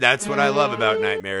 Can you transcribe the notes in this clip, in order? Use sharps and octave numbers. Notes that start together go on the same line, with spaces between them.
G#3
A4